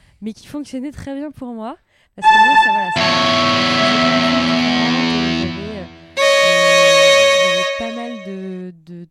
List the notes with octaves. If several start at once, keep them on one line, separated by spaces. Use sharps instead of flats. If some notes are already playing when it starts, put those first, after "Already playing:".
A5
E2 C#5 E5
C#5 D#5